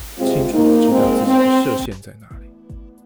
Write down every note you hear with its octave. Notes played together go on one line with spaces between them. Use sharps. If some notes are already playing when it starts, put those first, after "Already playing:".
C3 G#3 C4 F4
A#3 D#4
A#2 G#3 C4
C4